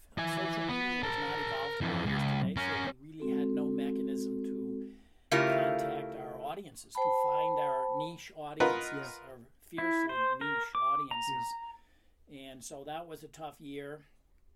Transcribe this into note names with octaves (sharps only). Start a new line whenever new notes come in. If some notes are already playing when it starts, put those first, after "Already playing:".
E4 G#5
B3
A#4 A5
F2 E3
C#2
C#4 A#4
G#3 C4 F#4 A4
C#3 A3 E4 F4 G4 A#4
C5 G5 A5 B5
F4 A#4 B4 D#5 F#5
E4
C5
A#4
D6
A#5